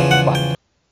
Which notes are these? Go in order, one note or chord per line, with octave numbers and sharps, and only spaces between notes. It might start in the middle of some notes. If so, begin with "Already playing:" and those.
Already playing: E2 C#3 F3
F#5
G5